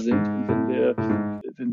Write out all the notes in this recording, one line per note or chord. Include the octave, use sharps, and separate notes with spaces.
G#2
A2
A2
G#2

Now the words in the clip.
sind und wenn wir, wenn